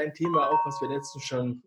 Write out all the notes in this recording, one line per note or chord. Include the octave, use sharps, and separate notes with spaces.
C6
C#6
C#5
A#5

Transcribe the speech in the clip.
ein Thema auf, was wir letztens schon